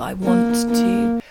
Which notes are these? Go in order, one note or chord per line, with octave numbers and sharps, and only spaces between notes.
A#3
A#3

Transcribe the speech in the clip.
I want to